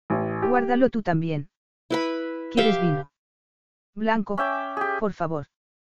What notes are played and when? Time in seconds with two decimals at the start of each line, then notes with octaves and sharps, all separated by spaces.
0.10 A1
0.42 G4
1.90 E4 B4 B5
2.57 G4 E5 F5 G5
4.38 C#4 E5 G5 D6
4.77 G4 G#4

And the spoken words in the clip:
Guárdalo tú también. ¿Quieres vino? Blanco, por favor.